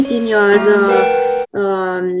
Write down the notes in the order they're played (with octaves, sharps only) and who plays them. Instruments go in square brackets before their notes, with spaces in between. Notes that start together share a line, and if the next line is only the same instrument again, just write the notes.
[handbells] C#5
A3 F#4 F6
A#4 B4 F#5 G5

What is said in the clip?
it in your uh, um,